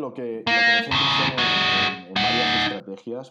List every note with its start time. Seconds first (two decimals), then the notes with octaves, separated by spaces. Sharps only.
0.47 A#3
0.91 E2 C#3
1.38 G#3 F#4
2.16 D#4 F#5